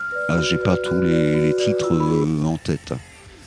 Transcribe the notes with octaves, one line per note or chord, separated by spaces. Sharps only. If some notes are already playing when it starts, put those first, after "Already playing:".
Already playing: F6
B4 D5
F#4
B4 D5
F#4 F#6
B4 D5
F#4
B4 D5
F4 E6
B5
G#4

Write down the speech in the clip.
Ah, J'ai pas tous les, les titres euh, en tête.